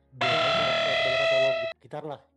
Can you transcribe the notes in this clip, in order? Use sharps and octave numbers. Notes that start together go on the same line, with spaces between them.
E5 F5